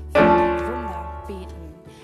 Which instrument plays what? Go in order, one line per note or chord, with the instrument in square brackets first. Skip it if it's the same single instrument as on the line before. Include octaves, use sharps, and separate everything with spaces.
[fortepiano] F3 A3 C#4 D4